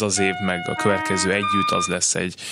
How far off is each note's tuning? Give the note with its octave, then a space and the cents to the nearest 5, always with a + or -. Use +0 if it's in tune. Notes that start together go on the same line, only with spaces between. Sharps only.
F#5 -40
D#4 +10
D6 +45